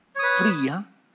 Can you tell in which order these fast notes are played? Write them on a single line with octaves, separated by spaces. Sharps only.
C#5 D#6 B4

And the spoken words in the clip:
fría.